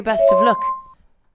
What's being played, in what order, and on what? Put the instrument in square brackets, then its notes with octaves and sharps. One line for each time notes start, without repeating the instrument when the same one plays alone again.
[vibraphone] E5
C#5
C6